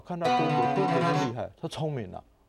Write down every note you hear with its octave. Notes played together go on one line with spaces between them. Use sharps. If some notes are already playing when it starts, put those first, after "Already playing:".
B2 B3
C#3
D3
C#3
D3
C#3 E3
C#3 E3
D3 F#3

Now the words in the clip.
看到柯文哲，柯文哲是厉害，他聪明了。